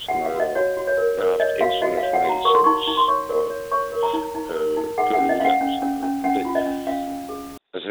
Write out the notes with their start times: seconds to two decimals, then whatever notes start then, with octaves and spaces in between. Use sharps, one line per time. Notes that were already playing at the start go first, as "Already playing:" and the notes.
0.08 F#5
0.13 F#4
0.24 F5
0.35 F#4
0.40 D#5
0.55 F#4 C#5
0.77 F#4
0.87 C#5
0.97 A#4
1.19 A#4
1.40 C#5 D#5
1.61 F#4 F5
1.82 F#4 D#5
1.98 F5
2.03 C#5
2.14 F#5
2.24 F#4
2.29 A#5
2.45 A#4 C#6
2.54 C6
2.64 D#4 C#6
2.87 D#4
2.97 C6
3.08 C#5 C#6
3.29 A#4
3.50 C#5
3.72 C#5 C#6
3.92 A#4
4.03 A#5
4.13 D#4
4.34 D#4
4.55 A#4
4.77 D#4
4.98 G#4 F#5
5.13 F#5
5.19 C#4
5.29 D#5
5.40 C#4 F5
5.45 F#5
5.61 C#4
5.82 C#4
6.03 C#4
6.24 C#4 F#5
6.45 F4
6.55 D#5
6.66 C#4
6.87 C#4 F5
7.07 C#4
7.29 G#4